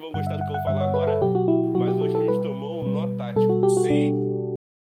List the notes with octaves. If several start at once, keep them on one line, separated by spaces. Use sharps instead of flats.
G2 D3 G3 F#5
E5
F#5
F#5
G2 D3 G3 E5
C#5
B4
A4
B2 F#3 G4
F#4
E4
B2 F#3 F#4
G4
A4
A4
B2 G3 B4
B2 G3
B2 G3 A4
F#4
G4
F#4
B2 G3 D4